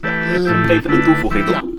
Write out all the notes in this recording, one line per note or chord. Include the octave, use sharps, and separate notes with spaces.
E3 A3 G4 B4
A2 A3 E4 G4
D3 A3 E4 B4
E3 G3 E4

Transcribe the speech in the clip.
Ja, um, even een toevoeging. Ja,